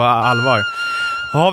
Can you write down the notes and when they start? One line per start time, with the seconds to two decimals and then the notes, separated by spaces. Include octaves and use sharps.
0.23 F6
0.77 F6